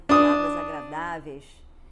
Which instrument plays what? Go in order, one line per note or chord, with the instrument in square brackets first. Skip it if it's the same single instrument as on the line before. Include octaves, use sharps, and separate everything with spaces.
[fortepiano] D4 D#6